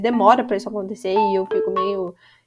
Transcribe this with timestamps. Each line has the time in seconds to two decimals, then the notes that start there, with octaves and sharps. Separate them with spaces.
0.13 B3
1.16 A5
1.51 A4
1.76 C#6